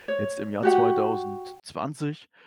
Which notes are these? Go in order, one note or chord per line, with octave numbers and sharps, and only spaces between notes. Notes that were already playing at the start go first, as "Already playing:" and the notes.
C#5
F#4 G4 F#5